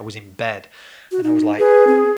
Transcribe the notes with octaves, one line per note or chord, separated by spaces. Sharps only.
F#4
D#4
G#4 B4
C4